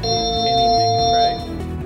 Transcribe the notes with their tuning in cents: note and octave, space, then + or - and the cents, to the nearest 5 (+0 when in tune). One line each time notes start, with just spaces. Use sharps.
A4 +45 F5 +0